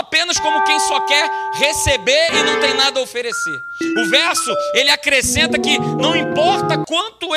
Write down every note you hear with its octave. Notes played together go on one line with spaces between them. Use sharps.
G4 A5
B3 G#4 A4 C5 D5
F6
E4
F#6
D#7
E6
D5
B3
A#3
F#4
G#4
D#3
C5
F4
F4
G#4
D#3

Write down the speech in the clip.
apenas como quem só quer receber e não tem nada a oferecer. O verso, ele acrescenta que não importa quanto